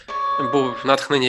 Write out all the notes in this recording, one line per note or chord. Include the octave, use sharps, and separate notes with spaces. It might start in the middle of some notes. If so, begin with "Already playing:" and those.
C#5 D5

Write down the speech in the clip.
був натхнений,